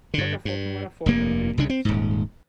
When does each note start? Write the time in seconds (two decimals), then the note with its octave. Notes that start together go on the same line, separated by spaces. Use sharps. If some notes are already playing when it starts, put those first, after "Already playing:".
0.14 G2 D3
0.45 G2
1.06 F1 G2 A#3
1.58 C2 C#3 D4
1.70 C4
1.85 D#1 G#2